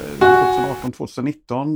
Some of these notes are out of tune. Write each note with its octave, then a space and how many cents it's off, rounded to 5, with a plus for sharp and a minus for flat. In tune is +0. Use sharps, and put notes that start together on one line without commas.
F#4 +0 G#5 +0